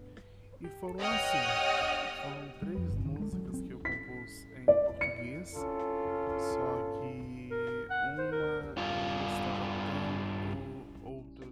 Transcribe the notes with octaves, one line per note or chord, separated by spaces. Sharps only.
C#5 D#5 F#5 G5 D#6 F6
G3
F2
G1
D#3
G#3
F#3
C4
B6
D5
C#7
C#4 F4 A4
A#4
F#5
C5
A#4
G2 F4